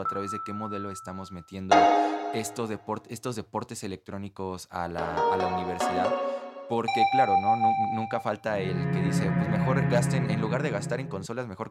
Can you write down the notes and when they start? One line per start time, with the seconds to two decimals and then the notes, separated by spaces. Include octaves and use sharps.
0.05 E6
1.71 D#4 G#4 F5
4.98 D3
5.17 A#4
5.40 F#4
5.80 B3 C#4 F#4
6.05 C#5
6.88 G5
8.46 E2 C#3 F3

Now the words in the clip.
¿A través de qué modelo estamos metiendo estos, estos deportes electrónicos a la, a la universidad? Porque, claro, ¿no? Nunca falta el que dice, pues mejor gasten, en lugar de gastar en consolas, mejor